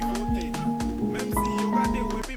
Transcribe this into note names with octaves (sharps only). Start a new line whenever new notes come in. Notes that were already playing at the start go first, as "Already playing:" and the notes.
Already playing: A#3 G#5
A#3
A#3
C#2
C#2 B5
A#3 A#5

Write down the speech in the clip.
fote. Même si yo gade wepi